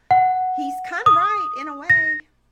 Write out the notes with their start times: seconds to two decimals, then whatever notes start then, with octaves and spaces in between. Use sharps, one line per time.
0.11 F#5
1.06 D#6
1.90 A#6